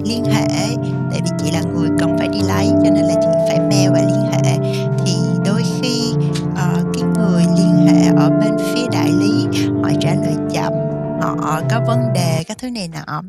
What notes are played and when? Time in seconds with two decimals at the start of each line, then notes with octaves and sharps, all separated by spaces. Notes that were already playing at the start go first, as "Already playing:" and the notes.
Already playing: G2 D3 D4
0.09 A3
0.23 C3
0.37 C3
0.52 A#3
0.66 A#3
0.81 F3
0.95 A#3
1.10 A#3
1.24 E4
1.39 G2
1.53 G2
1.67 A#3
1.81 E4
1.96 E3
2.10 A#3
2.24 A#3
2.39 G2
2.53 E3
2.68 A3
2.83 E3
2.97 E3
3.11 A3
3.25 E3
3.40 D4
3.55 E3
3.69 C3
3.83 A#3
3.98 G3
4.12 A#3
4.27 C3
4.40 C3
4.55 C3
4.70 A#3
4.84 D3
4.99 F3
5.13 A#3
5.28 F3
5.42 A#3
5.56 D3
5.71 F3
5.85 F3
5.99 F2
6.14 D3
6.28 F2
6.42 D3
6.57 D3
6.71 F3
6.85 F2
7.01 F3
7.14 A3
7.29 A3
7.43 D4
7.58 D4
7.72 D3
7.87 D4
8.01 E2
8.15 D3
8.30 F4
8.44 F4
8.58 G3
8.73 D4
8.87 A#2
9.02 F4
9.16 G3
9.31 A#2
9.45 G2
9.60 G2
9.74 A3
9.88 D3
10.03 D3
10.17 A3
10.32 A3
10.46 A3
10.60 E3
10.75 A#3
10.89 D2
11.04 A#3
11.18 E3
11.33 E3
11.47 E3
11.61 C3
11.75 E4
11.90 A#2
12.05 G3
12.19 C4